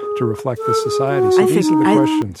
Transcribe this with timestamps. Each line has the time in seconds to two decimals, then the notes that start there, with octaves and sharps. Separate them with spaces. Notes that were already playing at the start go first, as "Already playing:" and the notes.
Already playing: G#4
0.58 A4
0.83 G#4
1.08 F#4
1.58 D#4